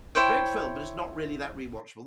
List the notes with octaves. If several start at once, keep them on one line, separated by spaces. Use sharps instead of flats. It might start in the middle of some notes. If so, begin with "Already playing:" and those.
E4 C5 C#5 G5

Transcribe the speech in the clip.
It's a great film, but it's not really that rewatchable.